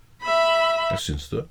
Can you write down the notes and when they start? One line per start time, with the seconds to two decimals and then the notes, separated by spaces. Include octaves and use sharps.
0.22 E5 B5